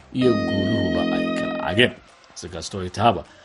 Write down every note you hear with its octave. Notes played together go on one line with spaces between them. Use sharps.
F1 D#5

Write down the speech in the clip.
iyo guuluhuba ay kala cageen. Si kastoo ay tahaba